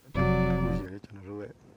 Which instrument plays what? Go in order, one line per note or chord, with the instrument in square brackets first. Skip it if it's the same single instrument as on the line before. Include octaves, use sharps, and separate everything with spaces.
[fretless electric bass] F1 F2 C3 [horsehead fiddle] F#3 D5